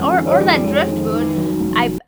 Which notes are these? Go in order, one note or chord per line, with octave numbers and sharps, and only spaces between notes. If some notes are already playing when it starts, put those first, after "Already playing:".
Already playing: F2 G#3 C#4
D#3
F2
G#3
D#3
D#3
F#3
F1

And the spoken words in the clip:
or or that driftwood. Oh. I